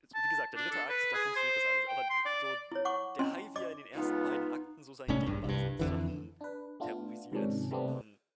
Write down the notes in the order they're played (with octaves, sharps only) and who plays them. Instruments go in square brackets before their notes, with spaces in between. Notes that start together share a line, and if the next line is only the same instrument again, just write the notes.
[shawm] A5
D4
A4
B4
G#4
C5
G5
C6
D5
D5
[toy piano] E4 C#5
F#5 C#6 D6
C#4 E4 D#5 G#5 C6
D5 D#5 D6
[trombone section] C#2 B3 F4 [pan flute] D#4
[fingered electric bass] C2 A2 C#4 D4
A#1 G2
C2 G2
F2 D3 E3
[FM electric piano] D4 B4
A3 B3 D4 F4
G#2 C3 D#3 F3 C#4 D4
C3 G3 A3 B3 C4 D4